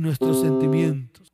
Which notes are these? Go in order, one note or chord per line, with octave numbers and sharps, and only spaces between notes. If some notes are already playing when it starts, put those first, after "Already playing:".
C3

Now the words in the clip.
nuestros sentimientos.